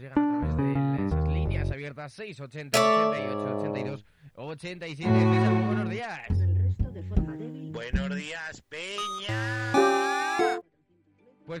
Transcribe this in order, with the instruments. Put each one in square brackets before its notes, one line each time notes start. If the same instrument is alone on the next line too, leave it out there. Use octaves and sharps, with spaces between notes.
[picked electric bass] D4
D#2
C#3
C#3
G2
D#2
F#1
[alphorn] A3 [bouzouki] C#5 D5 E5
[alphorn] G#2
[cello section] A2 F#4
[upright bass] F#2
F#2
D#3
F#3
[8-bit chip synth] D#6
A2
[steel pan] C#4 F4 G4 [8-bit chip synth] G5 G#5 D6
[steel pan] F4 A4 [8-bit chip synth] F#5